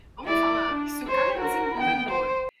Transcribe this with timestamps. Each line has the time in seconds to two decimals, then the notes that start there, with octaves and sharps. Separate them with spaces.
0.24 E4 D5
0.69 D4
1.08 C5 C#5
1.39 F#4 A#4
1.77 B3 G5
2.10 C5